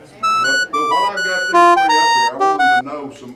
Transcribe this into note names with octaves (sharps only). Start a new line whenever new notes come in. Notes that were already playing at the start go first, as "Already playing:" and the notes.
E6
F#6
D6
B5
F#6
F4
G5
A#5
G4
F#5